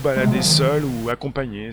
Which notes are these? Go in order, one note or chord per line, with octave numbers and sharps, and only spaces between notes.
G#3
C3
F#3
F3
D#3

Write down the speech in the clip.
balader seul ou accompagné.